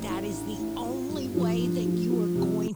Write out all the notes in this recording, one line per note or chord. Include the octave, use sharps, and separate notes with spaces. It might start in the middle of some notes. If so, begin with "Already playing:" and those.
Already playing: A1
A2
D4
A2
F4
G2
F3
D4
F3
F3
C3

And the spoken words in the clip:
that is the only way that you are going